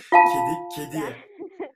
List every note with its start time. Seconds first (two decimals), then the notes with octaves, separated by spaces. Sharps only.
0.12 F4 F5 A5